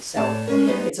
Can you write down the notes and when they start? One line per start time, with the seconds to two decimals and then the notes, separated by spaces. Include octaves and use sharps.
0.16 A2 C#5 D5 A5
0.47 G#3 C#4 A#4
0.67 G3 B3 D#4 B4 C5 D#5